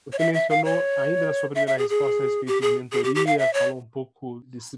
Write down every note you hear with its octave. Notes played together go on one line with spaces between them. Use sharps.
C#5
E5
E5
F5
C#5
E5
E5
G#4
G#4
G4
G#4
G#4
G4
G4
F5
E5
C#5